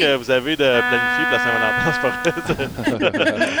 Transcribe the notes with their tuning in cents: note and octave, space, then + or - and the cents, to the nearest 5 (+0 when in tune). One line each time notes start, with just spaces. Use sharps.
B3 +0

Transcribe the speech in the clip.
que vous avez de planifié pour la Saint-Valentin? C'est pas vrai.